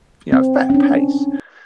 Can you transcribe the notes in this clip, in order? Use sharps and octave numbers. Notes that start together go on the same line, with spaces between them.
C4
C#4
D4